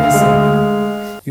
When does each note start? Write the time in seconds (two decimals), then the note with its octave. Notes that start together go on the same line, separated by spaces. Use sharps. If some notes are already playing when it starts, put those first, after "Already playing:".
Already playing: D2 F5
0.14 G#3